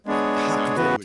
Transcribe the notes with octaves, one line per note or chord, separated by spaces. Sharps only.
G#3 B3 D4 G#4 C#5
C#3 E3 B3 F#4 B4